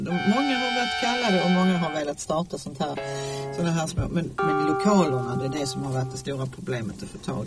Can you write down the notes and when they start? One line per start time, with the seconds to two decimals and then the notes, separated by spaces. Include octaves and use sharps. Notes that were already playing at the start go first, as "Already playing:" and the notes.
0.11 A4 F#5 G5
2.97 C#3 G#4 C#5 E5
4.38 G4 G5 D6 F6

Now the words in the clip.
Många har varit kallade och många har velat starta sånt här, såna här små. Men, men lokalerna, det är det som har varit det stora problemet att få tag